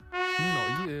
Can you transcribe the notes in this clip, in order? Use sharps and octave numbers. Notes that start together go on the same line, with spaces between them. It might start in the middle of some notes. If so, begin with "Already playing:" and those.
F#4